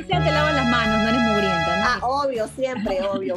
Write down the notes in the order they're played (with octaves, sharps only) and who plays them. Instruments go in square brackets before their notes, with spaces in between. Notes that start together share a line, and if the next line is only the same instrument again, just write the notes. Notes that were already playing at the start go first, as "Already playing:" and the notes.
[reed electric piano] D#2 [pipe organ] E5 G#5